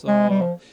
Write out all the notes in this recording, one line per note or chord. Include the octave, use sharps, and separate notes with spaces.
G#3
G3
F3